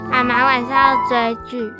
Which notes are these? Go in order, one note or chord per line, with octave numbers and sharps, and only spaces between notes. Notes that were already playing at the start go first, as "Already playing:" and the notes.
Already playing: A2 F3
D#6
B5
B5
C6
B5
C#6